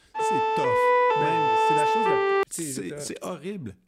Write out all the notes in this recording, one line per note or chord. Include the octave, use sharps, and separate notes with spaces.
A4
B4
A4
G4